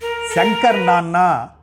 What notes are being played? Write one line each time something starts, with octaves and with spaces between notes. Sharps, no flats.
A#4
A4
A#4
B4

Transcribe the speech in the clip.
శంకర్ నాన్న